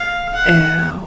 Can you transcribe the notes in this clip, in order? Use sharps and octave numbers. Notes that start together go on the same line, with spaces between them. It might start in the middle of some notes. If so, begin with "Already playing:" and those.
Already playing: F5
F#5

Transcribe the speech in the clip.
Eh,